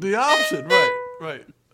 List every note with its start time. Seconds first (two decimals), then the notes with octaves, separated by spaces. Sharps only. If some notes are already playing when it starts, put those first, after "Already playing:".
0.29 D#5
0.71 B4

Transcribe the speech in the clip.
The option, right, right.